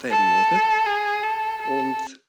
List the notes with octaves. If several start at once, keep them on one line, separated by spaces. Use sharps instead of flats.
A4
G#4
A4
A4